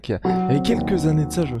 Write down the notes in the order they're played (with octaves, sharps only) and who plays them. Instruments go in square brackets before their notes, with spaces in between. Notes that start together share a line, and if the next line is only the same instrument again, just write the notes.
[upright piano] F#3
C4
D#2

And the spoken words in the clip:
qu'il y, y, avait quelques années de ça, je me